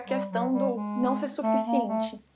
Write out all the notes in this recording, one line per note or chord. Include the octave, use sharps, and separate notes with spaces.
G3
F#3
G3
G#3
A3
A#3
A3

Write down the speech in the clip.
questão do não ser suficiente.